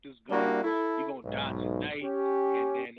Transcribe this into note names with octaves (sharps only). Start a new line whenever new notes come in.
G3 A#3 D4 E4 F#4
E4 A4
B1 G#2
C#4 G4